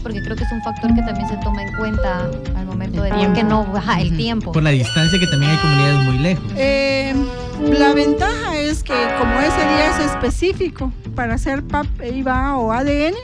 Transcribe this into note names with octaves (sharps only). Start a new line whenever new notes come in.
A6
G#5
A#3
F5
A5
B6
F6
C5
C#3
G#3
F#6
G4
B3
D4 A4
F#3 G#3 B3 C#4 F#4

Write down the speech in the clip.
Porque creo que es un factor que también se toma en cuenta al momento El de por qué no, ajá, el tiempo. Por la distancia que también hay comunidades muy lejos. Eh, la ventaja es que como ese día es específico para hacer PAP IVA o ADN,